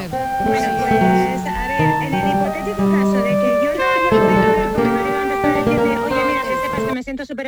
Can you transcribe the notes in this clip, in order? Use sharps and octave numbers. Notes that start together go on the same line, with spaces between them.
C4 G5
G3
A3
A#3
A3
F#3
A5
D#3
F#3 G5
G3
G3
D#5
G3
D5
C5
A3 A4
G3
F#3
G3
A3
A#3 G4
D4
D4
A#3
A#3 A#4
C4 C5
C5
A#3
A3